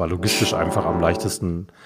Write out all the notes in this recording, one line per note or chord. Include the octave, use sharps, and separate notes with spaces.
A2 D3 F#3 G3